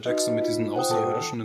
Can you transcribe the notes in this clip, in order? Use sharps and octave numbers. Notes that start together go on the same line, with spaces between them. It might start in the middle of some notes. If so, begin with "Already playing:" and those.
D#4 F#4 B4 D#5
D#4 F4
C5 F#5 G5 D#6
A4 A5 D#6